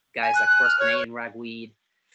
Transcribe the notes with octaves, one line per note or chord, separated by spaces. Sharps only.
G#5
F#6
F#6
F6
C#5